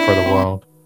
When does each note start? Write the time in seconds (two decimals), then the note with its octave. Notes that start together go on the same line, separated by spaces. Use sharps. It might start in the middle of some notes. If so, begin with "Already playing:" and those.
Already playing: C4 D4 E4
0.26 C4